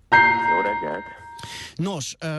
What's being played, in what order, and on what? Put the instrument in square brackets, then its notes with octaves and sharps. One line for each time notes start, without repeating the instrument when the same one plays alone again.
[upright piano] A#5 G6 C7